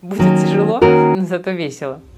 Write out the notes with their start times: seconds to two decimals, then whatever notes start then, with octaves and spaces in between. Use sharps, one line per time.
0.19 D#3 F#3 A#3 C#4
0.81 D#3 A#3 C#4 F#4 A#4